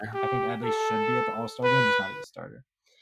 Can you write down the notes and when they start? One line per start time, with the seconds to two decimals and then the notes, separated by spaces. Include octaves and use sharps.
0.14 G4
0.64 A4
1.63 B4